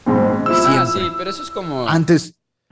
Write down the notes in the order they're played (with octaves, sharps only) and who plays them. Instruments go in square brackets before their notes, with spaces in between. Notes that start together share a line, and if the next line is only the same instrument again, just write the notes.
[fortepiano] G#2 B2 C4
[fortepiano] F3 E4 [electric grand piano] E6